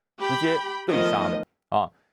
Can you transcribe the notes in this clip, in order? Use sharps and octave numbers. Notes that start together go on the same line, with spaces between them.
G4 G5 B5
D#3 F3 A3 B3 D#5